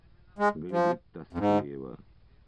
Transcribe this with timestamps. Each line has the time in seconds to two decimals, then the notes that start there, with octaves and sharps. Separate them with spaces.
0.39 G#3
0.71 F3
1.33 F2
1.38 G#2